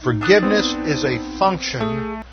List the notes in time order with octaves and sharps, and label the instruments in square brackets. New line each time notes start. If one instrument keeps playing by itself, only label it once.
[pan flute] D#4
[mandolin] D4 D#6 F#6
[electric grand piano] B3 C4
[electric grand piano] A3 [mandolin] G#4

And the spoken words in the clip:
Forgiveness is a function